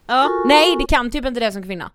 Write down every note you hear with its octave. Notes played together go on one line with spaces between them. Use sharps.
F4 F#4 A4 A#4 G#5 C#6